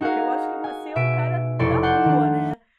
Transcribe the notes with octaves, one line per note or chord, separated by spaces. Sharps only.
D#4 F#4 G#4 A#4 F5
G#5
B2 E5 B6 D7
F1 E4 A4 C#5 D5 C6
F#5 A5 C6 G6
D#3 D4